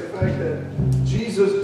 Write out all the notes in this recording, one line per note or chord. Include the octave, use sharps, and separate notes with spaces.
F#2 C#3 A3
C2 C3 F#3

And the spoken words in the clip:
the fact that Jesus